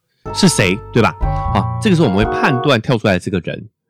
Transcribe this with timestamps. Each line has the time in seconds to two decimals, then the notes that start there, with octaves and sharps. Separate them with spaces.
0.26 G1 A4 A5 A#5
1.21 F#1 D3 C#5 G5 B5
1.45 F2 A#2
2.03 A#3 F5 G#5
2.21 A#3 D#4 F#4 G#4